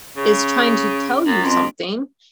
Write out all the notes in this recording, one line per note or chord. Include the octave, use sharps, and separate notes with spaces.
C#3
F#2
F2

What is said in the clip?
is trying to tell you something.